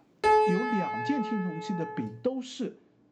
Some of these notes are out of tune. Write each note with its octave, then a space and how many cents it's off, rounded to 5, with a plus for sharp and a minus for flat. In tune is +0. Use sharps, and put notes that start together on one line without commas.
A4 -45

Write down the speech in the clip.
有两件青铜器的柄都是